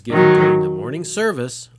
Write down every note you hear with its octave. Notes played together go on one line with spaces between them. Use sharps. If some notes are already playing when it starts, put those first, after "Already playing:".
D#3 F#3